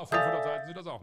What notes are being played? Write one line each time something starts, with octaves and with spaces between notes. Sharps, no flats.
A4 D5 E5 F5 G#5 D#6 G6 A6